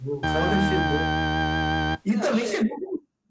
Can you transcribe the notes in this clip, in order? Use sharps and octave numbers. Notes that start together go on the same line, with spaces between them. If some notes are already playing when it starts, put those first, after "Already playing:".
D#2 G5